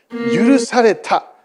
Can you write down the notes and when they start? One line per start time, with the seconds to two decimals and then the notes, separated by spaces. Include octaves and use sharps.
0.12 A#3 B3
0.44 A3